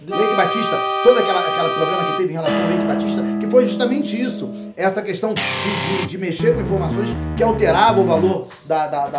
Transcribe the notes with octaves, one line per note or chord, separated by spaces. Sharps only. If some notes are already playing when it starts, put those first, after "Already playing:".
G4 D#5 G5
G#3 E4 D5
G2 C3
E3
C2
D#2
A#2
D#2
D2
C#2
A#2
G2